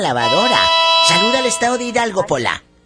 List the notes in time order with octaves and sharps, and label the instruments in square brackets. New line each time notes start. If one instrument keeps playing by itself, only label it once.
[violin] E5 B5